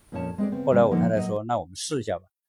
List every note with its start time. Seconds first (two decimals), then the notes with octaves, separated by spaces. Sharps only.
0.12 F2 A#2 F3 C#4 C#5 A5
0.38 G#3 C4 G#4 D5
0.52 C#3 B3 C4
0.71 D3 G3 C4 G#4
0.91 D3 F3 A#3 D#4 A4 F#5
1.14 A#2 F#3 A#4 D#5